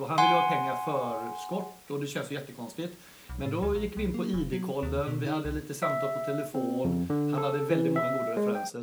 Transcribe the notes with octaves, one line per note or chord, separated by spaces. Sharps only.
F#5 G#5 C6
B1
A2
D2
A#1
C2
A#3
F1
F#3
D#2
B2
D#4
C2
E5
C4
F2
D3
A4
E3
E5
G#3
G5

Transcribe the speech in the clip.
Och han ville ha pengar för skott och det känns ju jättekonstigt. Men då gick vi in på ID-kollen, vi hade lite samtal på telefon. Han hade väldigt många goda referenser.